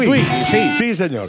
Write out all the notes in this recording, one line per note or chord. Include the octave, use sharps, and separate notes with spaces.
D2 F4
F#5
D4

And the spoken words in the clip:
between, sí. Sí, señor.